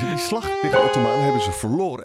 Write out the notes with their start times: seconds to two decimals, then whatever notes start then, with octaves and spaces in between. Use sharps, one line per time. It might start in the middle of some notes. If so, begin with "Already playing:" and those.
Already playing: F4
0.43 G4
0.73 G#4 C5 G5 C6